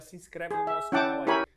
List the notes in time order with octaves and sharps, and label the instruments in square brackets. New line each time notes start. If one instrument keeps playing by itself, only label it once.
[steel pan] G#4
E5
C#4 E4 F#5 G5 A5 D6
E4 G4 A#4 C#5 G#5 B5